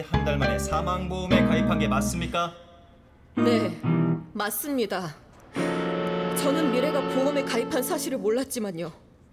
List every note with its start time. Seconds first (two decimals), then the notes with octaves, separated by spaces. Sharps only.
0.14 C#2 G#4
0.42 G4 D5
0.71 D2
1.31 C2 B2 G#3 A#3 B3 D#4
3.37 A2 A#3 D#4 F4 D#5
3.83 B2 D#3 E3 G3
5.56 C#3 F3 F#3 A#3 C#4 D#4 A4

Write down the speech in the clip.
한달 만에 사망보험에 가입한 게 맞습니까? 네, 맞습니다. 저는 미래가 보험에 가입한 사실을 몰랐지만요.